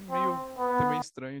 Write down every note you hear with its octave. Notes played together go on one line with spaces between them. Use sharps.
C4
B3